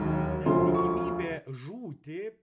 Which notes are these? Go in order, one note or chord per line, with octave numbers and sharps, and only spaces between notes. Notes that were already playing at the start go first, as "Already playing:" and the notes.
Already playing: E1 D#2 D#3 F#3
E1 D2 C#3 F3 C6
C#6